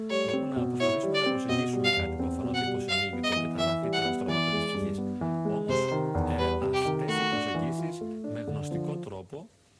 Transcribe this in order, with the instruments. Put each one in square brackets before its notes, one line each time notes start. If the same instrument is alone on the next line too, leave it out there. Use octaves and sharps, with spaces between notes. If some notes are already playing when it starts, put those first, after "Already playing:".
Already playing: [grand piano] A3
[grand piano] G3 [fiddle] C#5
[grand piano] C4
B2
[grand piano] E4 [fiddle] C#5
[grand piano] G3
[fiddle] D5
[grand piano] C4
[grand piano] B2 [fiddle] D#5
[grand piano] G3
[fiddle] F5
[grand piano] E2
C4
B2
[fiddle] F#5
[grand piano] G3
[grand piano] G3 [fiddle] F5
[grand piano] B3
[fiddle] D#5
[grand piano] E3
[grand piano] E3 [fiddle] E5
[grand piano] G3
[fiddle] F#5
[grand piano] B3
[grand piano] E3 [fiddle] D5
[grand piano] G#3
G2
B3
E3
G#3
[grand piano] C3 [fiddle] C5
[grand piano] D#3
E2
[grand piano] G3 [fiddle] B4
[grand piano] C3
[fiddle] G4
[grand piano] D#3
[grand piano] A3 [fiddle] F#4
[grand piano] D4
E3
F4
A3
D4
D3
F3